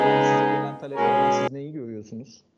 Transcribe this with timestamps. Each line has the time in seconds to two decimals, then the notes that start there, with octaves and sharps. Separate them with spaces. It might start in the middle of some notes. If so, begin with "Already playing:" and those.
Already playing: C#3 G#3 B3 D#4
0.93 B2 G#3 C#4 F#4 A#4